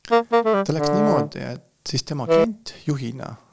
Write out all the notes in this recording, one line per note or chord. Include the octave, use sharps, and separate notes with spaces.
A#3
A#3
A3
G3
D3
E3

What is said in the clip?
ta läks niimoodi, et siis tema klient juhina